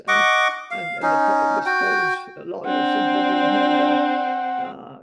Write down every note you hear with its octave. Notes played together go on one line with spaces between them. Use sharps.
D#5 F#5 C#6 D6
F5
C#4 D#4
F#4 G5
C4 D4 F#5